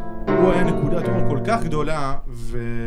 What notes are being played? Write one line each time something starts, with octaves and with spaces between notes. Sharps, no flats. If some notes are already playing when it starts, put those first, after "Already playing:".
Already playing: A2 F3 E4
C3 D#3 F#3 C4
B3
A#3
A3
A#2 F#3